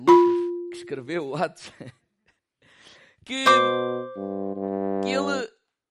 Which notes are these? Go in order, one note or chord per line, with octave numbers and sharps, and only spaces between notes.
F4 B5
B2 C5 D6
G2
G2